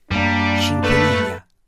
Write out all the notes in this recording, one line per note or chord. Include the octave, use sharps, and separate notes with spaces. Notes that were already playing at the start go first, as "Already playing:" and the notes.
F#2 G3 A#3 D4
A3 A4 B4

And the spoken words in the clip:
Cinque miglia,